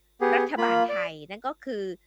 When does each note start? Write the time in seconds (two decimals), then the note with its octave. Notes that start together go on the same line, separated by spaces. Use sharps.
0.21 B3 G4 G#4
0.58 A#3 F4 B5
0.89 D5